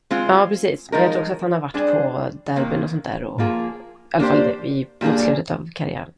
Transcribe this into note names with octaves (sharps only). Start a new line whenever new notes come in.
G#3 C4 F4 C5
F3 G#3 D#4 A#4
G3 D4 G#4 C5
C3 D#3 A#3
F3 A#3 F4 G#4
A#3 D4 G4 C5
A#2 G3 A#3 D4 G#4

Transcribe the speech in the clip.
Ja, precis. Men jag tror också att han har varit på derbyn och sånt där och Mm. i alla fall i, mot slutet av karriären.